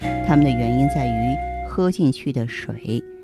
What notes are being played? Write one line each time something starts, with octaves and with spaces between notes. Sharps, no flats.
B1 C#4 F5